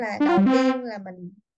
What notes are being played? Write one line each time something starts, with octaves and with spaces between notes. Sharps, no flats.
D4
F4
G3
C4